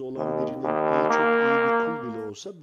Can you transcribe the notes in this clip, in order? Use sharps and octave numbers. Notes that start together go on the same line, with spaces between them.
D#2
D#2
A#3